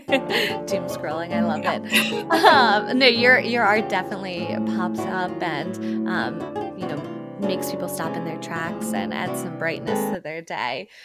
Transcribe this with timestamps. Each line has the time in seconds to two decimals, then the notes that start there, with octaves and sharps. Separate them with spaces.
0.08 D#2 D3 F3 F4 G4
0.29 F#4 G#4
0.50 G4 A4
0.70 E2 C3 F3 C5 D5
0.90 C#5 D#5
1.11 B4 C#5
1.30 G#2 F3 A3 C#4 C5 D5
1.91 D2 C#3 E3 G3 B3 B4 C#5
2.12 G#4 A#4
2.32 G4 A4
2.53 D2 C#3 F#3 A#3 F#4 G#4
3.15 A#2 F3 G#3 C#4
3.64 F#4
3.75 E2 C#3 E3 F4 G4
4.37 A2 F3 G#3 C#4
4.97 E2 C3 D#3 F#3 E4 F#4
5.28 F4
5.59 A2 F#3 B3 E4
6.14 E4
6.20 F2 D3 F3 F4
6.40 E4 F#4
6.56 G#4
6.61 F4 G4
6.81 C3 E3 G3 C4 F#4
6.89 F4
6.97 E4
7.04 F4
7.42 F#2 C#3 F#3 B3 D4 F4
8.03 C3 E3 G#3 C#4 E4
8.56 F4
8.64 D2 C3 F3 G#3 E4
8.95 F4
9.25 C3 E3 G3 E4 F#4
9.87 D#2 D#3 G#3 C4 A4 B4